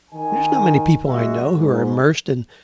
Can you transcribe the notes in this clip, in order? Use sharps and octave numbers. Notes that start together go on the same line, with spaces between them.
D#3 G#5
F#2 G#3 F#4 E5
G#2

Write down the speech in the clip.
There's not many people I know who are immersed in